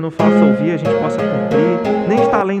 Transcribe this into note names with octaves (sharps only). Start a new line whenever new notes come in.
F3 G#3
F#3 A#3
F3 G#3
F#3 A#3
G#3 C4
A#3 C#4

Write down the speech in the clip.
não faça ouvir, a gente possa cumprir. Nem está além